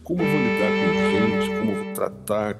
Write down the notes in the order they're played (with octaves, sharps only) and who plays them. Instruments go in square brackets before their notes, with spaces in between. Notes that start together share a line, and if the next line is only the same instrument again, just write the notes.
[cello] G3 A4